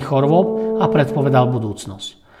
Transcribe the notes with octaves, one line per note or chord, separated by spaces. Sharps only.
A3
A3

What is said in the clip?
chorôb a predpovedal budúcnosť.